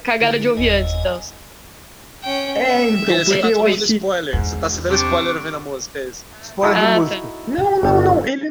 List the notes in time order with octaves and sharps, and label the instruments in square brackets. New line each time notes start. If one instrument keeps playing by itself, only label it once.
[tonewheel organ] D3 D#4 E4
F#1 E2 D#5 G#5
[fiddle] C#4 G5
E5
[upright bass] E2 [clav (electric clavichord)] G#2
[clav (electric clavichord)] C3 G5 [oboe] D4 [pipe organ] C#6 D6
[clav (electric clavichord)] D#4 E4 F#4 A4
G1 G2 A4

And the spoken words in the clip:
cagada de ouvir antes, então. é, então, Porque você porque tá eu acho que spoiler. Você tá se dando spoiler ouvindo a música, é isso. Spoiler Ah, de tá. música. Não, não, não. Ele